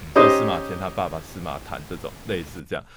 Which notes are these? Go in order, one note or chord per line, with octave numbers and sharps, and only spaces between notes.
C#4 D#4 G4 C5 D#5